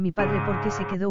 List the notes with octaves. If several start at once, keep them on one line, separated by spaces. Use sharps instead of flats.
G#2 C#3 D#7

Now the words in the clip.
mi padre porque se quedó